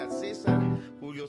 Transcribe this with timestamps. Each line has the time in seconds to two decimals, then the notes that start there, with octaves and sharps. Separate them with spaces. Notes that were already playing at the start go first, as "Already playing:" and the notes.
Already playing: D4 F#4
0.10 C4 E4
0.47 E2 B2 G3 B3 D4